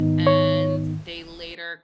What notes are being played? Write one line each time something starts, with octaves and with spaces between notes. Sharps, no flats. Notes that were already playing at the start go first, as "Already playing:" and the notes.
Already playing: G#2 D#3 B3 D#4
C#5